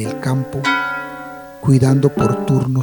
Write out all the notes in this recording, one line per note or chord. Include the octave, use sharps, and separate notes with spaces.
D3 C4
C#4 F#5 B5
D3
G3 G#3 E6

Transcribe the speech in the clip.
el campo cuidando por turno